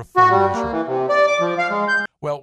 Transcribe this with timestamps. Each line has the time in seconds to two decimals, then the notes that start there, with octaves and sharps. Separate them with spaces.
0.17 F#4
0.31 G3
0.54 A#3
0.72 E3
0.87 C3
1.09 D5
1.27 D6
1.40 F3
1.58 F5
1.70 G#3
1.88 G6